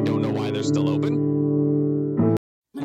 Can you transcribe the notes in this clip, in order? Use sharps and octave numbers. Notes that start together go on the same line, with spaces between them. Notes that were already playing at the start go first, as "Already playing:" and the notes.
Already playing: A2 D3 G3 C#4
C#3
D3
A2 E3 A3